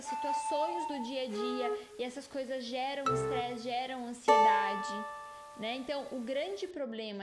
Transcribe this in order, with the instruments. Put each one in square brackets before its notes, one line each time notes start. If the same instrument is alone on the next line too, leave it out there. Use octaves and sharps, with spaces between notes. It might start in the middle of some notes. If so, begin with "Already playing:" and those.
[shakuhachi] A5
G#4
[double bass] C2 C3 [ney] A4 [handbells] E6
[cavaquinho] A4 D5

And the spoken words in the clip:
situações do dia a dia e essas coisas geram estresse, geram ansiedade. Né? Então, o grande problema